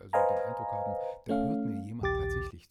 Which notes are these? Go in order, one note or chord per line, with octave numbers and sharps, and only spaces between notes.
B4 C5 D#5 F5 G#5 A#5
A3 C#4 F5
A#1 D#2 G4 D6 A6